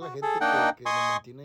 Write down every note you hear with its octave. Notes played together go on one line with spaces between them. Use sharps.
F#4
G#4 A4
A#3 D4 D#4 D#5 F#5 G5
D#5 G#5 C6 C#6 D#6